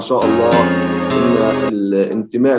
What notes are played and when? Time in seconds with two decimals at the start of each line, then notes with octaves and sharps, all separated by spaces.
0.22 F#2 G#3 D#4 G#4 C#5
0.51 F2 F3
1.10 C3